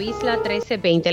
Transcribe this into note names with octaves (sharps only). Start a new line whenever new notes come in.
G#4
A4
A#4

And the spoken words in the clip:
Isla 1320.